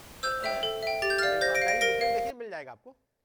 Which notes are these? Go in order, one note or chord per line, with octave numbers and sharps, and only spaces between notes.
C5 E6 G6
E5 G5
A4
E5 G5
G4 A6
G6
D5 F5 F6 A6
C5 G6 A#6
A#6 D7
F5
A#6 D7
A#4 A#6 D7
F5